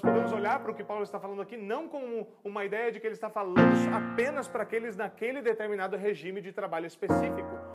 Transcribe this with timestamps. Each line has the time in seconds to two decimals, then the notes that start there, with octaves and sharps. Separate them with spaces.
0.03 A#2 F#3 C#4 F4 A#4
3.56 A#2 F3 C4
7.09 F2 D#3 A#3 C#4 F4